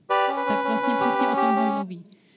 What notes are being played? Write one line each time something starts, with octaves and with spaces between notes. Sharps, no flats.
G4 B4 D5
C#4
B4
C#4
C#4
C#4
G4
C#4
G4
C#4